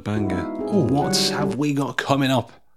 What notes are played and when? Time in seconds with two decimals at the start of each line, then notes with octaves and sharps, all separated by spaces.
0.16 G#3 D#4 E4 F#4
0.31 B3 E5 F5
0.59 C4 G#4
0.84 F4
1.02 D3 F#3 G3 E4 C#5 F#5
1.41 G3 C#4 A4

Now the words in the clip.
banger. Ooh. What have we got coming up?